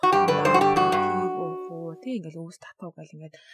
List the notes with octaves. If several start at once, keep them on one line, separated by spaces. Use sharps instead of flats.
F#4
G2 G4
D3 B4
G2 C5
F#4
D3 G4
G2 F#4
G2